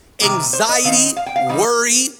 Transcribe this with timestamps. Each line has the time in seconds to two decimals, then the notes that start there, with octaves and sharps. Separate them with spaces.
0.21 C3 D#3 G3 C4 G4
0.53 C5
0.69 D#5
0.84 D#3 C4 D#4 F5
1.16 F5
1.26 G5
1.36 F5
1.49 D#3 G3 D#4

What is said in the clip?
anxiety, worry,